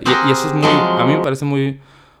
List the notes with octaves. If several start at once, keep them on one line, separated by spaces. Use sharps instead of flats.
C4 G4 G#4 A#4 F#5 A#5
F3 F#3 G#3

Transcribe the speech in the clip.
Y, y, eso es muy, a mí me parece muy,